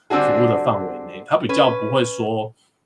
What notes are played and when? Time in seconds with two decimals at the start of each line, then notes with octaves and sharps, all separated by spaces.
0.10 D3 G3 C4 D4 F#4 G#4
1.49 C#4 B4